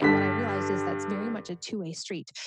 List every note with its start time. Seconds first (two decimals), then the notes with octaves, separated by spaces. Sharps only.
0.01 G2 D3 A4 B6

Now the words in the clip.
And what I realized is that's very much a two way street,